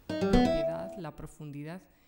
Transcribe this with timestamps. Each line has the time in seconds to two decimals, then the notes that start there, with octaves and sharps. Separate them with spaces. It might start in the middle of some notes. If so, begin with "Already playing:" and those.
0.09 D#4
0.21 G3
0.33 B3
0.45 E4